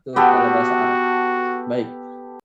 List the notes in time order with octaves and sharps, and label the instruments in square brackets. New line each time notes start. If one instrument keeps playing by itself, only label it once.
[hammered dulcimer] B3 G4 A4 [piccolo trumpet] F#4